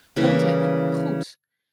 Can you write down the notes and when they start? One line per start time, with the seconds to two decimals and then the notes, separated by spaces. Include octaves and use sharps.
0.16 C#3 E3 G3 A#3